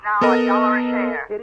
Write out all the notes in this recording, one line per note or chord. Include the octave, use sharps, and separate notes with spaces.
B3 A4 A#4 D#5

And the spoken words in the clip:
now a dollar a share. It